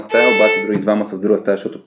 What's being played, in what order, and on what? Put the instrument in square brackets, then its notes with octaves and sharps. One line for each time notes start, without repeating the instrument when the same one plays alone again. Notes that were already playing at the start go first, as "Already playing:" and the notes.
[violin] A4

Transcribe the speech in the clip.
стая, обаче други двама са в друга стая, защото